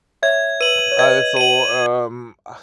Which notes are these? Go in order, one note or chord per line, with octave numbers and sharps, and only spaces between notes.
C#5 E5 G#6
B4 D#7 F#7
C#5
B4 D#5 G#6
D#7 F#7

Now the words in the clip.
Also, ähm,